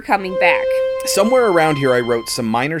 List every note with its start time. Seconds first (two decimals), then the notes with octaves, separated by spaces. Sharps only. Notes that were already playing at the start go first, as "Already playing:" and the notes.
0.20 C5
1.24 C6